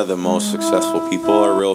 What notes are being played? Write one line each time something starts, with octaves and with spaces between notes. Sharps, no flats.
G#3
E4
E4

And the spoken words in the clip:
of the most successful people are real